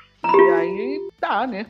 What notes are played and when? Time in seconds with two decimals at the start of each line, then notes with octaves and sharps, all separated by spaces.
0.24 A#5
0.29 B5
0.34 G4
0.39 F4